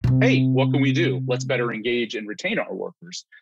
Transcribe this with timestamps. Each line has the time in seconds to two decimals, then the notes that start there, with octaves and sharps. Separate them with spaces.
0.04 C3 C4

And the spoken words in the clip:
hey, what can we do? Let's better engage and retain our workers.